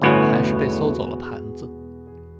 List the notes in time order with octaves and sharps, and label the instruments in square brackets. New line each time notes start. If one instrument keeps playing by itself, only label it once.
[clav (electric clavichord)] G1 D2 A2 B3 C#4 F#4